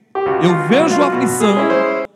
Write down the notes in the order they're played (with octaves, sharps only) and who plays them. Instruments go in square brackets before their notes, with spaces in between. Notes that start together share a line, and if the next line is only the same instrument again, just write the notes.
[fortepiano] G4
C#2 F#4
F4
B2 F#3 F#4
F4
B2 F#4
G#4
G#3 C#4 E4
C5